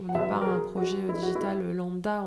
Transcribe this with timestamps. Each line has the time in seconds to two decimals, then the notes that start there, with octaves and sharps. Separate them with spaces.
0.09 F#5
0.15 F#2 E3 E5
0.41 A#4
0.46 G#4
0.77 F#4
1.09 E4
1.23 F#4
1.35 E4